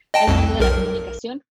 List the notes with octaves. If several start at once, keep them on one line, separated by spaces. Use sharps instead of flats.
D#5 G5 A5
C2 F2
B1 A#4